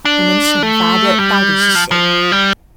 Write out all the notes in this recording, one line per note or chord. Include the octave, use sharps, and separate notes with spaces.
D4
A3
G3
F3
F3
G3